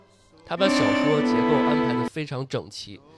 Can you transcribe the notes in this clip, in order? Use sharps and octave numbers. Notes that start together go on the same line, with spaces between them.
C4 D4 D#4 C#5 D5
B3 E4 A4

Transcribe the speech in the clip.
他把小说结构安排的非常整齐，